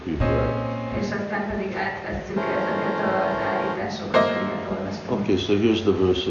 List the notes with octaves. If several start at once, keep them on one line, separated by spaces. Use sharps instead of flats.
A#2 C4 C#4 D#5
E3 A3 C#4 A#4 C5
A#3 C5 D#5 E5